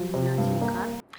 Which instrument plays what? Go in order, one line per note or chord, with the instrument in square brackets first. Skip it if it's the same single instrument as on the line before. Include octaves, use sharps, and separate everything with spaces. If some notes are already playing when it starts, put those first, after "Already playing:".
Already playing: [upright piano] F3
C3
G2
A#3